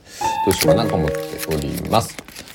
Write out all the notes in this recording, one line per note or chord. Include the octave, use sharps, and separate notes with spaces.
G#5 A5
D#3 C#5